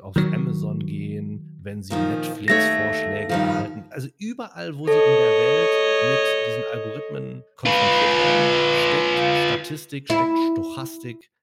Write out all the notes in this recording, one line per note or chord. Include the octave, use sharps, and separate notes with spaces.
D#3 F#3
A#2 D#3 F3
D#2 A3 C#5 A#6
G2 D#3 F3
A4 C#5 D#5
F4 B4
E4